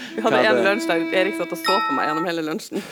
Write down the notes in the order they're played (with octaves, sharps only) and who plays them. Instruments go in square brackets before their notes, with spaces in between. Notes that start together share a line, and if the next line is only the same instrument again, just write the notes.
[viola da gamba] E4
[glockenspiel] A5 E6 A#6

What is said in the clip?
Vi hadde en lunsj der Erik satt og så på meg gjennom hele lunsjen.